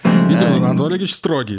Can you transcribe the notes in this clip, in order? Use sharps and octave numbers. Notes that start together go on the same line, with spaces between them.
G#2 C#3 F3 G3 A3 C4